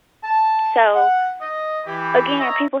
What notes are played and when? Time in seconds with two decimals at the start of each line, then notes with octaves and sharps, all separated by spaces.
0.23 A5
0.94 F#5
1.41 D#5
1.85 E3 G4
2.39 C#5 D#5 E5 A#5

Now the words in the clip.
So, again, people